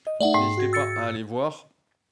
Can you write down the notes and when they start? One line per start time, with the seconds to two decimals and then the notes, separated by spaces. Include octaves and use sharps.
0.07 D#5
0.20 A3 D#4 D5 E5 F#5
0.34 G#2 G5 C7
0.57 F#4 G#6 A#6
0.73 E6 A6 C#7